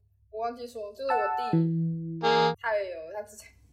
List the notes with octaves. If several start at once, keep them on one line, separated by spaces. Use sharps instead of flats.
F#5 A5 E6
E3
A#3 G#4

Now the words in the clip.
我忘记说，就是我弟，他也有，他之前